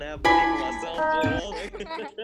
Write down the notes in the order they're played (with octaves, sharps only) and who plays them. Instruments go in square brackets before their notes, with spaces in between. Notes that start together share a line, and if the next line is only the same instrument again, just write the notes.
[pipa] D4 G#5 B5 [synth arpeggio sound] E4
[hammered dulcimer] D#4
[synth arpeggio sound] G#2 C4 D7